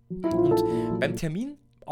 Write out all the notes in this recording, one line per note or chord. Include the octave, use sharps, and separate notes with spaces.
F#3
E4
A#1
F4
A#1 A4
A#2
F#3